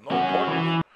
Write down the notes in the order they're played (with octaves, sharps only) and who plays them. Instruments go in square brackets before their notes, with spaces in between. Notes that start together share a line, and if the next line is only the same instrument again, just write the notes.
[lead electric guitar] C#4 F#4
E3